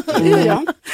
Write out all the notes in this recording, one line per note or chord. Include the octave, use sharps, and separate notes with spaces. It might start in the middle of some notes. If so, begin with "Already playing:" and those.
E3